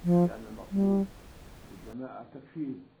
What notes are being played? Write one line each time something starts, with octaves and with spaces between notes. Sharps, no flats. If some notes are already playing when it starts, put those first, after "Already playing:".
F3
G3